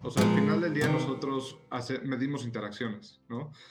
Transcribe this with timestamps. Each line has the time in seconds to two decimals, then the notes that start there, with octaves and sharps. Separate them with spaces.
0.17 A#2 F3 G#3
0.81 C3 D#3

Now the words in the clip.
O sea, al final del día nosotros medimos interacciones, ¿no?